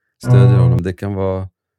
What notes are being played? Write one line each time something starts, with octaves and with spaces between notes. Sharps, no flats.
B2